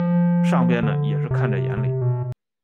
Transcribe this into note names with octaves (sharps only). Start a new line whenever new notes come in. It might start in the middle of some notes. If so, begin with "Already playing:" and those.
Already playing: F3
D3
C3
C3
B2